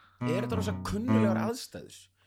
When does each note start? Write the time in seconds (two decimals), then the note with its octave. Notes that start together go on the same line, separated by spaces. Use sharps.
0.21 B2
0.50 F#2
1.08 A2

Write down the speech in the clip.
er þetta rosa kunnulegar aðstæður.